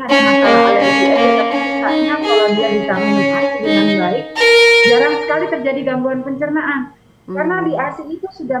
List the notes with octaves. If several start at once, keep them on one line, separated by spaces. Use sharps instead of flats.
C#4
A#3
C#4
A#3
C#4
D#4
G#4
C#4
C#4
D#4
A#4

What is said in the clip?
hanya masalah alergi aja, tapi sisanya kalau dia bisa minum ASI dengan baik, jarang sekali terjadi gangguan pencernaan hmm. karena di ASI itu sudah